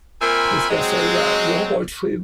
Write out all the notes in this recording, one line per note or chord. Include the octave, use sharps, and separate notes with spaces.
A#2 C4 A#4 E5 G#5 B5
F#3 G#3 C4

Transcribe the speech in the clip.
hur ska jag säga, jag har varit sju